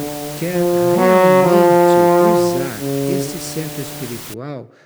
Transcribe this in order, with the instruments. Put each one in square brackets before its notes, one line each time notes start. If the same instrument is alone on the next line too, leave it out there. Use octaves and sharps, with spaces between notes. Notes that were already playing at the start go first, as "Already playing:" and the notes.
Already playing: [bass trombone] D3
F3
F#3
F3
C#3
D3